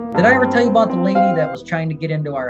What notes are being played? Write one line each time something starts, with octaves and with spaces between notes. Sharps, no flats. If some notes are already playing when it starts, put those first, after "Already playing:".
Already playing: A#3
G2
C4
C4
C4
C4 F5